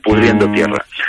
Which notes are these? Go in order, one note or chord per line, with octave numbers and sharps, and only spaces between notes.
G#2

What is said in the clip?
pudriendo tierra.